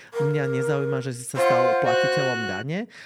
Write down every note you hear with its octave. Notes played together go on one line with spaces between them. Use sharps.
A#4
F4 C5 F#5
F#4 F#6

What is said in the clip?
mňa nezaujíma, že si sa stal platiteľom dane,